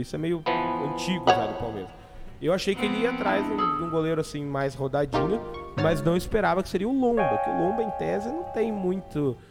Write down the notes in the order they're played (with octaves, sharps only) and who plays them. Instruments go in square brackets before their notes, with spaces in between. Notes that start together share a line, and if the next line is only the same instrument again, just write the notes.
[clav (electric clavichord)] E3 F3 B3
[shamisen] C#5 F#5 B5
[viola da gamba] F3 B3 C4
[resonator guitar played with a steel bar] D4 E4 D#5
G#4 A4
[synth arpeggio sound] G#1 D#4 F4 G4 A#4
C#6
G#2 F#4 C#5 F6 A6
[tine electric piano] C#5 D#5 F5 G5 G#5